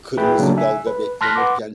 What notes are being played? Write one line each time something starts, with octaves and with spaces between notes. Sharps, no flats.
E4 G#4 B4 E5 G5
C#3 F#3 A3 A#3 D4
E5 G#5
B4
A5 C6 F6 F#6 A#6 B6
B4 F#5 C6 D6